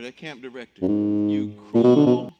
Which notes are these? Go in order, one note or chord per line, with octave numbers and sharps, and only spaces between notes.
F#2
G#2
A#2
B2
D3
B2